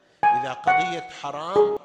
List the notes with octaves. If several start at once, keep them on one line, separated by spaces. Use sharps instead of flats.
G#5
F#5
G#4